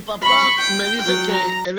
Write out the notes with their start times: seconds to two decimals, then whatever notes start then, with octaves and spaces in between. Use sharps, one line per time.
0.23 B5 C#6
0.58 G5
1.01 F#3 G5
1.32 A#5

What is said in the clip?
papá me dice que él